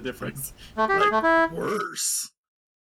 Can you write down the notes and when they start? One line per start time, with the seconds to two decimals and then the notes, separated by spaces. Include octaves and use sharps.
0.77 A3
0.89 G4
1.00 G#4
1.11 A3
1.23 E4